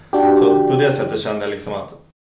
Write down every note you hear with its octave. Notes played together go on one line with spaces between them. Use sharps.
D4 F#4 G4